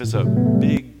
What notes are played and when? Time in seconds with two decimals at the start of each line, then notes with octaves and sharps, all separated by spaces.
0.04 A2
0.15 A2 C3
0.25 F#3 A3
0.37 B3
0.46 A3
0.55 G3